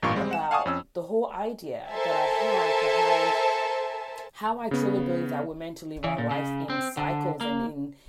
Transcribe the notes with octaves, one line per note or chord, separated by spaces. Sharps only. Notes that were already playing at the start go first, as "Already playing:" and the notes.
A1 G2 A#2 F5 C#6
G3 G#3 C4
F#5 E7
F5 F#5 G#5 A5 C#6 D#6
F2 C#4 E6
A4 A#4 C5 E5 G#5 A5
C#3 B3
E3
A#2
C#3
C4
D3
A#3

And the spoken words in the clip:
about the whole idea that I have behind how I truly believe that we're meant to live our life in cycles and in